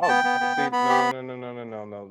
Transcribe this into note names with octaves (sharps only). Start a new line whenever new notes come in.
A5
B3 G5
B3
B3
B3
B3 B5
G4